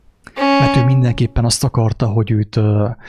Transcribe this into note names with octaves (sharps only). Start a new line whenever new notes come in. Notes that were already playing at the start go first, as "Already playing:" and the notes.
C#4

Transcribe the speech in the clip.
mert ő mindenképpen azt akarta, hogy őt,